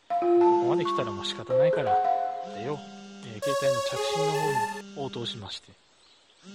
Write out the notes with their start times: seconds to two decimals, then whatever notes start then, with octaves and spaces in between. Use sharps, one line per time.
0.10 F5
0.22 F4
0.41 A5
0.85 C#6
1.50 C5
1.73 G#4
1.87 F#5
2.05 F5
3.42 C#5
3.96 G#4
4.34 A5